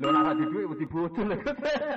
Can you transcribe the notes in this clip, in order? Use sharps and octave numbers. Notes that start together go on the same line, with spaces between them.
D#4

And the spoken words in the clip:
Lo nak di duit wedi bocil.